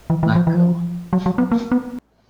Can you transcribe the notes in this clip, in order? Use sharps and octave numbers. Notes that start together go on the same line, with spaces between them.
E3
E3
F3
E3
F3
F#3
F#3
B3
A#3
B3